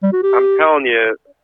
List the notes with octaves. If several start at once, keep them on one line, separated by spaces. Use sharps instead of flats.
G3
F#4
G4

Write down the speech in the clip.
I'm telling you,